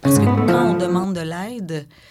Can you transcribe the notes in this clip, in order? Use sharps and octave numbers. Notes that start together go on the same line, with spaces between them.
C#3
G#2
B3
A3
F3